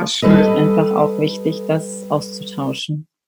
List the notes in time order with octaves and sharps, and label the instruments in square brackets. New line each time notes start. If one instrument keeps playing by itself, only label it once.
[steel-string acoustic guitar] G3 A4 B4 D#5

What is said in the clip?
das finde ich einfach auch wichtig, das auszutauschen.